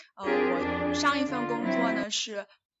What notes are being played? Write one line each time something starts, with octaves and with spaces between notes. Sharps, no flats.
C4 D4 F4 G4 G#4 A#4
F2 D4 G#4
D4
D3 F4
F#3 C4 E4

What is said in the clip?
呃，我上一份工作呢是